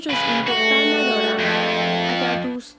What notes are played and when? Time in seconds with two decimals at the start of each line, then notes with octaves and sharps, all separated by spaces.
0.11 C#3 B4
0.48 G2 G#3 A3 F#4
1.39 F2